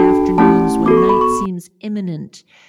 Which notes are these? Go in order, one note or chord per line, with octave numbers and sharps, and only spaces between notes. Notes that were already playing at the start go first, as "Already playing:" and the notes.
Already playing: D4 F#4 A4 A5
A3 C#4 E4 G4 A5
B3 F#4 A4 D6
C#6
B5
C#6